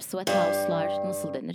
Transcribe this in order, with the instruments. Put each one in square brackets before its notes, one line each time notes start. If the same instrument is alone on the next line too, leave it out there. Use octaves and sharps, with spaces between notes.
[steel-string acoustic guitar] G2 [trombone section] G4